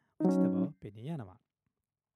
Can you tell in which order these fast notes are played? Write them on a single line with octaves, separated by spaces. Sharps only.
D#4 F#3 C#4